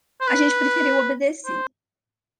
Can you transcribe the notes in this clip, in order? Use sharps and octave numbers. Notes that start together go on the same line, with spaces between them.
C5
B4
C5